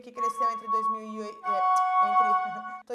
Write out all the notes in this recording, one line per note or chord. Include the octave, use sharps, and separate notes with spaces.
C#6
F#5 C#6